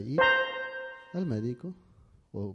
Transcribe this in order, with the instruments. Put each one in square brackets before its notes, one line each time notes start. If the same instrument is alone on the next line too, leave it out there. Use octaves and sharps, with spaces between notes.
[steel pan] C5 A#5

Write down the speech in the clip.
ir al médico o